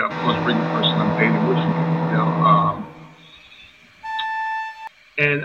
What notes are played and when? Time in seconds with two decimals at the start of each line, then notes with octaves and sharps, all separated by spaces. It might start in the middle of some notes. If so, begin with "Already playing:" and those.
0.11 E2 D#3
4.04 A5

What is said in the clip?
know of course bring the person I'm dating with me, you know. Um, and